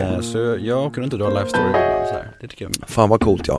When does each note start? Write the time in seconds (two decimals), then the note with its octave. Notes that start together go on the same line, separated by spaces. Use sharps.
0.10 A#2
1.25 A#3 C5
1.54 F#2 B2 B4 A5 G6
1.74 F#4 G#4 C#5 D#5 E5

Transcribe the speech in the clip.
eh, Så jag åker runt och drar life story ibland så här. det tycker jag Fan vad coolt ja.